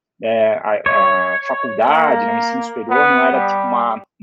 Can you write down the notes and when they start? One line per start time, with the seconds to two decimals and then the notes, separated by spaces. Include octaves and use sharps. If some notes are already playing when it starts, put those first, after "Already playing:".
0.86 C#5
1.87 A#3
2.89 B3
3.32 G3